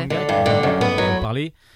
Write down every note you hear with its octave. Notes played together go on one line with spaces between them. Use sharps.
D3
G2
D3
F#2
B3
F#3